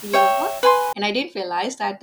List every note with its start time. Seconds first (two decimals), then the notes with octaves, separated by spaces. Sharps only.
0.13 C#5 E5 G5
0.63 B4 G#5 C6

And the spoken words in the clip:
the Year award and I didn't realize that.